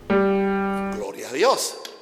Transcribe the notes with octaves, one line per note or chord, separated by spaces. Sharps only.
G3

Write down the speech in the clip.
Gloria a Dios.